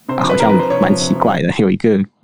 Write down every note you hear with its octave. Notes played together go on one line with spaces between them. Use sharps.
C3 C5
C5
F3
B4
C3 A#4
B4
F3
C5
C3 C#5
F3
C3
F3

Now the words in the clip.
好像蛮奇怪的，有一个